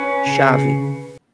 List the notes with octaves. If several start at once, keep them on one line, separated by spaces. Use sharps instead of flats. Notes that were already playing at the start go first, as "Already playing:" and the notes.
Already playing: C#4 B4
C#3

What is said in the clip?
chave.